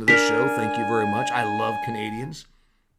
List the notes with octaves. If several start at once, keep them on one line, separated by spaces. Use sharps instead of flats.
D4 A#4 G#5 B6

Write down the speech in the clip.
to this show. Thank you very much. I love Canadians.